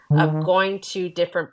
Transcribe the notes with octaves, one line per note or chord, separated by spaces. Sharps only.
D3
D#3